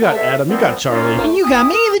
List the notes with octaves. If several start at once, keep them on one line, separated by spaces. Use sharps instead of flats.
E2 A4 E5
A#2 E3 F3 G3 B3 C4
F#2 D#3 A#3 C#4 D#4 F4
E4 G5 G#5 D#6
A#4 D#6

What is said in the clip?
got Adam, you got Charlie, And you got me, the